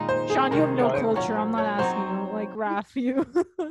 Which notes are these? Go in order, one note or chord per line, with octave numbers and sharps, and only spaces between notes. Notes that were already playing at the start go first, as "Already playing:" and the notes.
Already playing: A#2 D#3 G#3 D#4
C5
G#4
C3 D#3 G#3 C#4 A#4
C5
A#2 F#3 C#4 C#5
C5
C#5
F#3 C4 D#4 C5